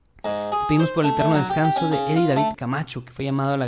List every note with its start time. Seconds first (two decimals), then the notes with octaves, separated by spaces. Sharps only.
0.25 G#2
0.52 G#4
0.79 C5
1.04 A3
1.20 A3
1.34 F#3
1.50 G4
1.64 G4
1.76 C#4
1.92 C#3
2.16 F4
2.36 A3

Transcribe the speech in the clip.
Te pedimos por el eterno descanso de Eddie David Camacho, que fue llamado a la